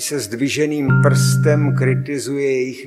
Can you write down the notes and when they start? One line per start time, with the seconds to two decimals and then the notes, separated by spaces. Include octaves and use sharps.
0.88 C3 F#3 F6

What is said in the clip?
se zdviženým prstem kritizuje jejich